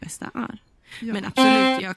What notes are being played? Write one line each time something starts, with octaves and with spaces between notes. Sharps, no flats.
C4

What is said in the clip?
bästa är. Ja. Men absolut, jag